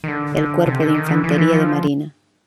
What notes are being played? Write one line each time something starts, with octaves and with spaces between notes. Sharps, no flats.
D#3
D3
D3
C3
D3
D#3
E3
E3
F3
E3
F3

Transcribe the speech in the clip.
el Cuerpo de Infantería de Marina.